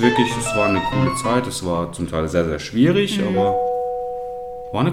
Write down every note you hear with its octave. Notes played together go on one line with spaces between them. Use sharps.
A4
A#5
A#2
E5
A#5
C3
C#6
B3
B4 F#5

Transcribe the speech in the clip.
wirklich, das war eine coole Zeit. Es war zum Teil sehr, sehr schwierig, Mhm. aber war eine